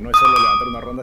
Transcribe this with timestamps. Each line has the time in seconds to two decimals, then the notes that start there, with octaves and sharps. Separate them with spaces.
0.14 D#6
0.25 D6
0.36 D6